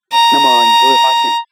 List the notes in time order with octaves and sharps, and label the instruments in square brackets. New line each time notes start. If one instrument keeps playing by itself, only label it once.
[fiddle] A#5